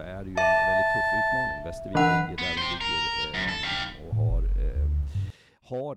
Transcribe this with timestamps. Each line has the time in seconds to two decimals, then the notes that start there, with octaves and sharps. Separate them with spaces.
0.37 E5 A5
1.95 E3 B4 F#5
2.38 B3
2.57 G4 C5
2.81 A#4
3.34 F#2
3.49 A4
3.64 G4 F5
4.12 A2
4.29 F#1
4.75 D2
5.15 G2